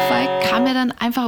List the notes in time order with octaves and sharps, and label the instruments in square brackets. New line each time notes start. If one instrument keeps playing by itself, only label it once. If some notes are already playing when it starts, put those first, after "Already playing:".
Already playing: [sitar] C#3 F#3